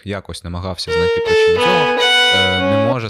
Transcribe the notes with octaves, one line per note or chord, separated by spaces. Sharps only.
A#4
A4
B3 G#5
B4 F#5
C#4